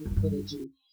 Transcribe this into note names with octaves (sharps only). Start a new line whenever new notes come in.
F#2
E3
G2